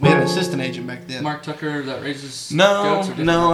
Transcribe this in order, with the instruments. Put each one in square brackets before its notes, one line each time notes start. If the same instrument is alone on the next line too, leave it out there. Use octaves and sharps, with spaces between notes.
[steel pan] D3 F3 G#4 C#5